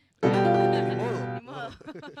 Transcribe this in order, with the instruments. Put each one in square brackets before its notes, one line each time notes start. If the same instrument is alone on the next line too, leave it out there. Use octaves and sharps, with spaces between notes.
[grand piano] B2 G3 A4
G4
F4
G4